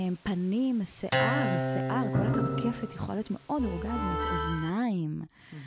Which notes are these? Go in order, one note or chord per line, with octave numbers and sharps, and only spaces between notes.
C3
B1
C#3 A#3 E6
D2 B3 A4
D3 B3 A4
B5 G6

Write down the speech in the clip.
פנים, שיער, שיער, כל הקרקפת יכולה להיות מאוד אורגזמית, אוזניים.